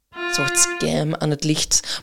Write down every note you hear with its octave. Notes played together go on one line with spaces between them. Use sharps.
F4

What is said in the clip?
soort scam aan het licht.